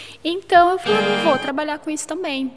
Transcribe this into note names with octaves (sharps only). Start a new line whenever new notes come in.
D3 G3 G#3 A#3 G#4 G5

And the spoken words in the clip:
Então eu falava, vou trabalhar com isso também.